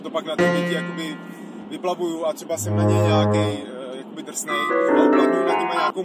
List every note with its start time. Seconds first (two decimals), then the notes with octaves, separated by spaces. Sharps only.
0.39 F3
2.54 G#2
4.48 F4 D6 D#6 B6
4.68 E4 F#4 B4 C#5
4.88 C4 D4 D#4 G4 A4
5.13 C#4 G4 C5 E5 E6 A#6
5.47 F4 G#4 F#5 G#5 A#5
5.75 F5 B5 C6 E6 F6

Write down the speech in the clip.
to pak na ty děti jakoby vyplavuju a třeba jsem na ně nějaký uh, jakoby drsnej a uplatňuju nad nimi nějakou